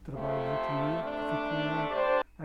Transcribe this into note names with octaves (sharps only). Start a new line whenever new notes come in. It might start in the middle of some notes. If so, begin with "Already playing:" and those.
F2 C3 A3
C3 A3 D4
G3 D4 G4 C5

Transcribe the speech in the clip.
trabalho de ateliê que ficou à